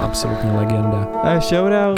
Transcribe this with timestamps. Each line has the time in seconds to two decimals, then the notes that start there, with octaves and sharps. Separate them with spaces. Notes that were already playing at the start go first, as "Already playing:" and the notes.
Already playing: A2 A3
0.22 F#3
0.53 A3
0.83 A3
1.13 A3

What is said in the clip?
absolutně legenda. Shoutout.